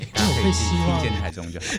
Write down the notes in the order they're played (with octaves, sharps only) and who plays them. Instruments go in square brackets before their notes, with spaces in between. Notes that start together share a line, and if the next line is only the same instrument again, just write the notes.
[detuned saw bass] E2 [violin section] G#4 A#5 C#6 [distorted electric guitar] A4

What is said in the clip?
因为我会希望听见台中就好。